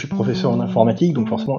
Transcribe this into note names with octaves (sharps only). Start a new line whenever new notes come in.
G3
F#3
A3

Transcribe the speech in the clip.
suis professeur en informatique, donc forcément